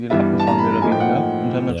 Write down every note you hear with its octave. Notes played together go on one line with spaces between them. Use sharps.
G2 E3 G3 B3 E5
A5
A#5
B5
A#5
A2 F3 A#3 D#4 G#5
G5
F#5